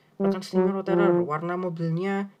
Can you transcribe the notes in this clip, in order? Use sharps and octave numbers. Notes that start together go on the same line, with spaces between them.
G3
F#3
F3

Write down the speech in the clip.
rekan setimnya Roterer warna mobilnya